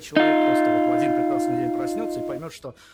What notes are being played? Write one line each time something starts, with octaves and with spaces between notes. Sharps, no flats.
D#4 F4